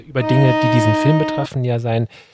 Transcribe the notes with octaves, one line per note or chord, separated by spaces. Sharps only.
D#4 D#5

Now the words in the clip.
über Dinge, die diesen Film betreffen, ja sein